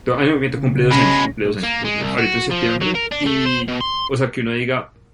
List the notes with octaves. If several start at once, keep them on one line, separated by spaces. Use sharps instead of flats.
C#3
B2 G#3 C#4 B5
A#3
G#3
C2
F#4
F3
F#3
A#4
D4
A3
C5
B2
C6